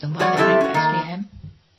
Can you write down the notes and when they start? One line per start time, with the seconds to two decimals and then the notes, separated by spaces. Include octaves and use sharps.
0.19 G3 F#4 G#4 C#5 D5 F#5
0.37 F2 F3 E4 G4 A4 E5
0.61 C#4 F#4
0.74 D#3 A#3